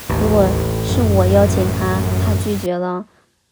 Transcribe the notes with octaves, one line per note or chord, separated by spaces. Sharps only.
A1 D#2
F#2